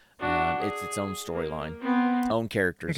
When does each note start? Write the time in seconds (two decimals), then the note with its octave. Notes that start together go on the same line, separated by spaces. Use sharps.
0.20 D4 F#4
0.59 G#4
1.33 A#3
1.81 B3 C4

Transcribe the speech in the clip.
Um, it's its own storyline, own characters.